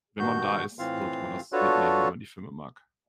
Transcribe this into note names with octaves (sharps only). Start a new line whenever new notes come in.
G2 B2 D#3 F#4 G6
A2 E3 C4 F4 F5
D4 F4 F#4 A4 B4 C#5